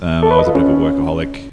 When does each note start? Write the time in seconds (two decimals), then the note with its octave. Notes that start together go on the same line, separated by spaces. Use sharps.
0.23 A4
0.31 B4
0.39 D#5
0.47 F4
0.55 C#4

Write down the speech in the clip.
Um, I was a bit of a workaholic.